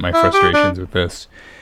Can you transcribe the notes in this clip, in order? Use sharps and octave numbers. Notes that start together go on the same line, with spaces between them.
E4
G4
D4